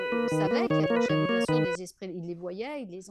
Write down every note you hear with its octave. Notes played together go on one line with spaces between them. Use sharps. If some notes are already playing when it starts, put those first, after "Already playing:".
Already playing: B4
A#3
D#3
A#3
D#3 C#5
C#5
A#3
B4
D#3 C#5
A#3
D#3 B4